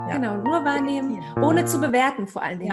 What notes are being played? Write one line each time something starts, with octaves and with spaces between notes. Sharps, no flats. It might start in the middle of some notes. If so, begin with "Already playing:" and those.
Already playing: A#2 A5
A#5
A#2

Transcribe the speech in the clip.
Ja. Genau, nur wahrnehmen, ohne ja. zu bewerten vor allen Dingen.